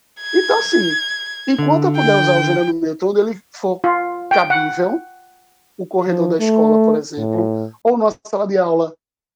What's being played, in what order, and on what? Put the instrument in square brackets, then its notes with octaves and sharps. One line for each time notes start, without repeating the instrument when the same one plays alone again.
[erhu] G#6
[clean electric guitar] D3
[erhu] G5
[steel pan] F4
G5
F#5
[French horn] F3
A3
A2